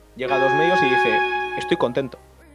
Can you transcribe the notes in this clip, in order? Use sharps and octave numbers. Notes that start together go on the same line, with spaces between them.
F#4 G#5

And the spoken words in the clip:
llega a dos medios y dice, estoy contento.